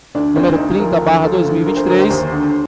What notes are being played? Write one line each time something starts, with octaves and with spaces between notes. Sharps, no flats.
D2 D4
D2 C4
D2 D#4
F3 A#4
D2
F3 A4
D2
D3 A#4
C5
D2 A#4
C5
D#2 C5
D3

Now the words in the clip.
número 30, barra 2023.